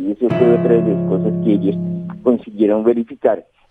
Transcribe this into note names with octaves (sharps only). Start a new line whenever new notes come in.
G#2 C#3 F3 C#4 E4